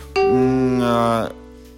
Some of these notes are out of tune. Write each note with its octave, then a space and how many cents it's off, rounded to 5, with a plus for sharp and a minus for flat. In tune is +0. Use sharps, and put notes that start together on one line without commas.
G4 +0 F#5 +40